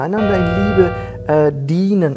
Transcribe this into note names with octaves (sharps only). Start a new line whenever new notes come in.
A1 F#2 G4 B4 D#5 F5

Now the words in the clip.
einander in Liebe äh, dienen,